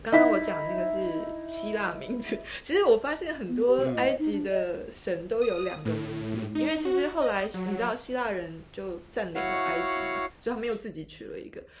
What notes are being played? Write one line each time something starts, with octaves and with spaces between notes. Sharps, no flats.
D#4 E4 B6
B3
G4
D#5
D#4
D4
D#5
D#6
A2
D#4
F#4
D#5
F#3
E4 F#4 C#5 F5 F#5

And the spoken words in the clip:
刚刚我讲那个是希腊名字。其实我发现很多埃及的神都有两个名字，嗯、因为其实后来你知道希腊人就占领了埃及嘛，所以他们又自己取了一个。